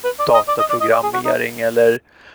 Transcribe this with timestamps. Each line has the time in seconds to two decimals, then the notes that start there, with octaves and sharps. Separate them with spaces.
0.05 B4
0.19 D5
0.34 D#5
0.48 D5
0.59 D#5
0.70 D5
0.81 D#5
0.92 D5
1.03 G#4
1.14 F#4
1.25 D#4